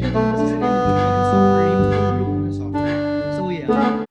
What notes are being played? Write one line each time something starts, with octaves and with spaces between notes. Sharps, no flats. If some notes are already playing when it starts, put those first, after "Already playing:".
Already playing: B1
A3
A3 D4
B3
G1
G3
G1
D3
D3 D4
D3
A3 B3
C#4
B3